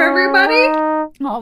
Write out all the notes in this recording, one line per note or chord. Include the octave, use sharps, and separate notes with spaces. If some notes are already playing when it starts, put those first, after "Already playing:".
Already playing: C#4
D#4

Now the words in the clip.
everybody. Oh